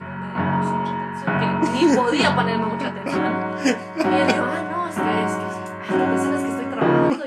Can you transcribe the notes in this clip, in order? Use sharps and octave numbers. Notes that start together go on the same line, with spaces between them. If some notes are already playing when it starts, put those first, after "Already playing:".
Already playing: F#1 F#2 C#3
F#1 F#2 C#3
F#1 F#2 C#3
F#1 F#2 C#3
G#2 F#3 C#4 F#4
G#2 F#3 C#4 F#4
G#2 F#3 C#4 F#4
G#2 F#3 C#4 F#4
D#2 C#3 F3 A#3 D#4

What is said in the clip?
no me puso mucha atención, que ni podía ponerme mucha atención. Y él dijo, ah, no, es que, es que, ah, que te sabes que estoy trabajando.